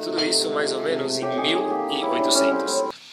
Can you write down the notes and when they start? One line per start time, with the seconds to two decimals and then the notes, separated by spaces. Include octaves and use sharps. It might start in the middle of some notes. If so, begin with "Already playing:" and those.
Already playing: D#3 A3 F#4
0.09 C3
0.25 C3
0.41 G#3
0.58 F3
0.74 C3
0.90 C3
1.06 A3
1.22 F#3 G4
1.38 D#3 G#4
1.54 D#3 G#4
1.70 A#3 G4
1.86 E3
2.02 A2 E4
2.19 A2 D4
2.34 G3 C#4
2.51 F#3 C4
2.67 A2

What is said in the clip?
tudo isso mais ou menos em 1800.